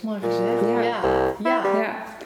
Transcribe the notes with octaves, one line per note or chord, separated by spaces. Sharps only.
A#2
C2
E4
G3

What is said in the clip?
Mooi gezegd. Ja. Ja. ja.